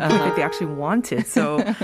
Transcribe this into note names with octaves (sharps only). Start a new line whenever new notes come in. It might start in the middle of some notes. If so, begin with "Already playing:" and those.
G#4 A#4 G5 D6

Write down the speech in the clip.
a point that they actually want it. So